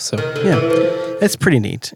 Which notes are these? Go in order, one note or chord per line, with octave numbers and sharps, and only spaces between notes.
D#3
D3
E3
F3